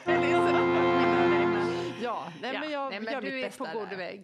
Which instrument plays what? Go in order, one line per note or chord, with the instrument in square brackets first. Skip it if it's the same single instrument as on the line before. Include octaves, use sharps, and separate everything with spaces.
[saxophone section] F2 B2 F4